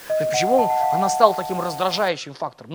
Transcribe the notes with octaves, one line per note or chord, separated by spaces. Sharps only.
D#5
F#5
A5
F#5
F5
F#5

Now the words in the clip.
Почему она стала таким раздражающим фактором?